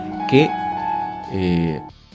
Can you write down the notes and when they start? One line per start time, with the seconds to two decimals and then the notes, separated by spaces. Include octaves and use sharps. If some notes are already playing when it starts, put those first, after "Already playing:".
Already playing: G#2 F#3 F#5
0.12 F#5
0.20 G#5
0.40 F#5
0.48 G#5
0.72 G#5
0.77 A5